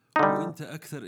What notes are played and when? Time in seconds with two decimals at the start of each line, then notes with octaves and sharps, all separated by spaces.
0.16 D#4
0.19 D3
0.23 G3